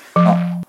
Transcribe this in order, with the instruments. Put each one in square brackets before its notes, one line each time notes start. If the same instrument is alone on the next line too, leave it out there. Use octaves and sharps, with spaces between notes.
[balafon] F3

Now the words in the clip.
Non,